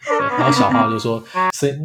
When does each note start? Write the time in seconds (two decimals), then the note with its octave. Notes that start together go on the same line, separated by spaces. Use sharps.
0.09 D4
0.19 C#4
0.30 B3
0.40 A#3
0.56 B3
0.72 A#3
1.35 F#3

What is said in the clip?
对，然后小花就说：“谁？